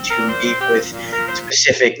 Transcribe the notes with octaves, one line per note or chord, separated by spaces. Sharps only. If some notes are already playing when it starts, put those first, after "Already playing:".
Already playing: C4
A#4
A#2
C5
C4 C5
G4
A#2
A#2
A#4
A#2
C5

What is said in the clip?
to meet with specific